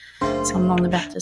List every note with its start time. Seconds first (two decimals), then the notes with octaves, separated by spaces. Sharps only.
0.21 F#1 C#3 A3 A#3 C#4 D4 C5 E5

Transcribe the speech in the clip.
Som någon är bättre